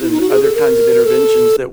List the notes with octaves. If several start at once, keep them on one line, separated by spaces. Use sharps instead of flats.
E4
D#4
F#4
G#4
A4
A#4
A4